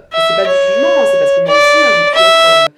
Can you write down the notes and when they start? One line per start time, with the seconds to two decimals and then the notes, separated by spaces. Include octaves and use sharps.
0.14 E5
0.47 C#5
1.48 D5
2.15 E5